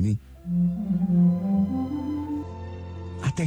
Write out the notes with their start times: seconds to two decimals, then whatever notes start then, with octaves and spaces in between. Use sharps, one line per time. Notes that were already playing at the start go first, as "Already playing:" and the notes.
0.44 F3
0.76 A3
0.82 G3
0.90 F3
0.98 G3
1.06 F3
1.37 G3
1.68 C4
1.89 D4
2.10 D4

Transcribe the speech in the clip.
mim. Até